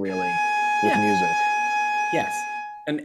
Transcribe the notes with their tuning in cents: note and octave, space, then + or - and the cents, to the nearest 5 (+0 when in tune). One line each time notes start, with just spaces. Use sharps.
G#5 +15